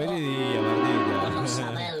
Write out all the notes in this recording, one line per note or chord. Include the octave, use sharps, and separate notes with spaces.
A#3 C#4 D#4 E4 F#4 G4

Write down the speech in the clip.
Feliz día, Martita. Vos no sabés